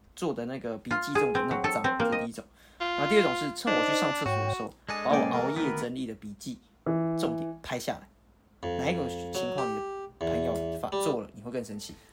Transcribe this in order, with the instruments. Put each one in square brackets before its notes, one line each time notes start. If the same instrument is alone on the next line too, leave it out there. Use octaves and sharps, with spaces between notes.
[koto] F4
G#4
C4
F#3
A4
C4
A#3
D#5
[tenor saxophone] F4
[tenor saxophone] D4 [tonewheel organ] D#4 C5 D#5
[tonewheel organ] G#2 C#5 G5 [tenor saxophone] F#4
[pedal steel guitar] G#3 A4 D#5 [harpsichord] D4 G#4 A5
[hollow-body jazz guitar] B1 A#3 G5 [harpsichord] G#2 D5 [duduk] C#4
[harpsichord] B2 E3 [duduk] A#4
[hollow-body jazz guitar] D2 D#3 [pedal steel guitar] B3 B4 [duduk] A#4
[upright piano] E3
[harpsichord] F2
F#3
G4
E2
G3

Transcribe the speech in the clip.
做的那个笔记重点弄脏，这是第一种。然后第二种是趁我去上厕所的时候，把我熬夜整理的笔记重点拍下来。哪一种情况你的朋友发做了，你会更生气？